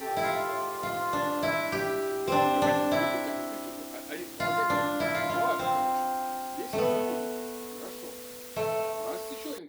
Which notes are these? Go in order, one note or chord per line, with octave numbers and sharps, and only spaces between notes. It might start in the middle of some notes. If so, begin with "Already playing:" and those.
Already playing: G4 A4
E4
F4
F4
D4
E4
G4
C4 D4
D4
E4
F4
D4
E4
F4
F4
C4
A3
B3
A3